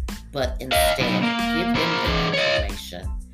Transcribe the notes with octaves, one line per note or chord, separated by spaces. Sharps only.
D#5 F5
B1 B3
A#3
A#3 C5
E3 D4
C#5 D#5